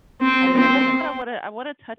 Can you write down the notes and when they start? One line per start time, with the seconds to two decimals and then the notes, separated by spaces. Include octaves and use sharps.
0.21 C4
0.57 C4